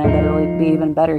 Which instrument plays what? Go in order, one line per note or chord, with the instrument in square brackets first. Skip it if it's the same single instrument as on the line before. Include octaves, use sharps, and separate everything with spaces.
[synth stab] D#2 G#2 A3 [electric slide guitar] F3 D#4